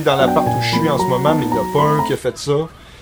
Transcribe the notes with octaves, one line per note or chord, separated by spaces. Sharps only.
F#5
F#3 B3 D4
G5
A#2 G#5
F3 A#3 B5
F#3 A#5
B3 D#4 A5
F#3 A#5
A3 C4 B5
A#5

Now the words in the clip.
dans l'appart où je suis en ce moment, mais il n'y en a pas un qui a fait ça.